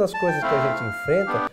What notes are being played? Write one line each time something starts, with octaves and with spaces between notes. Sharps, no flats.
A5
G5
A3 C4 E4 F5
B3 D4 G4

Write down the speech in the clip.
as coisas que a gente enfrenta